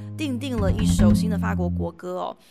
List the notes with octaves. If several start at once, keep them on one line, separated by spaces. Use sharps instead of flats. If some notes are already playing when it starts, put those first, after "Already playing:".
Already playing: G#2
F2
G2
F2
G2
G#2
F2